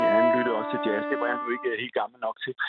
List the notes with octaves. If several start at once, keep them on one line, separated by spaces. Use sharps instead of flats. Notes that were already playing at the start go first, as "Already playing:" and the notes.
Already playing: E4
D4